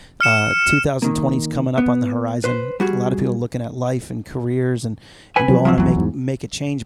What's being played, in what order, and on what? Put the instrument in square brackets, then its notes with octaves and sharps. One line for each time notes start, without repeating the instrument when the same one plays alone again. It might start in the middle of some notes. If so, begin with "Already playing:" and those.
[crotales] F6 C#7 E7
[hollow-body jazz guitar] D#3 A#3
B3
B4 C5
G3 F#4 G#4
B4 G#5
[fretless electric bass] F3 F#3 C4
[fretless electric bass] D1 [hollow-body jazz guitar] F3 F#3 C4
[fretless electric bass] B1 F2 A2 [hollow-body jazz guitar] E3 F#3
[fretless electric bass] E2 G#2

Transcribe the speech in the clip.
uh, 2020 is coming up on the horizon. A lot of people are looking at life and careers and, and do I want to make make a change?